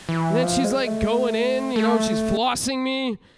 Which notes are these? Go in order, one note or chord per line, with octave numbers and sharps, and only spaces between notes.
E3
F3
G#3
A3
A3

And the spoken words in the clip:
And then she's like going in, you know, she's flossing me.